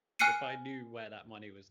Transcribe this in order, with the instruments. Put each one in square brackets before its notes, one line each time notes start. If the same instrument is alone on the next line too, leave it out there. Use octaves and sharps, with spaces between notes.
[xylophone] G#5 F6 F#6 C7 C#7 D#7